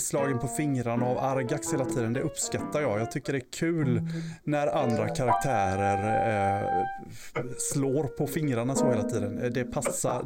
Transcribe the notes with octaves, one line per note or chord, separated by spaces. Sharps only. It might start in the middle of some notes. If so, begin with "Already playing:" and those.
A#3
G#2
G#5
A4
E4
E3
A2
F#4
C#5
A#3
G2
D3
F4
E3
D5
F4 A4 F#5
E3
F5 G5 B5 D6
A#4
A3 B3 D#4